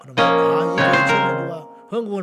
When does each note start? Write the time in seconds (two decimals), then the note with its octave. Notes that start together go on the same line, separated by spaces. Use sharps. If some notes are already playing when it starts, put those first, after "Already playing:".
0.17 F3 A#3 C#4 D#5
0.78 C#3 G#3 C4 C#5
0.93 C5
1.09 A#4